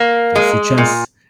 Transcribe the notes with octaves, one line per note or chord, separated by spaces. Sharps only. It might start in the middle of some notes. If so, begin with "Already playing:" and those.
Already playing: A#3
G#3
A#2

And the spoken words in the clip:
То есть сейчас